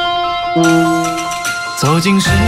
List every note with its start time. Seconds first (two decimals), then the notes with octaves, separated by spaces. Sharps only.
0.56 E3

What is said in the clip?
走进时